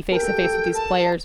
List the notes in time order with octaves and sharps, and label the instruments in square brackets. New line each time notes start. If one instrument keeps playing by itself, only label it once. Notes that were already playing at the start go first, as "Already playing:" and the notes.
[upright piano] A#4 [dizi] G5 A5
[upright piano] A4
G4
A4
[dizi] A5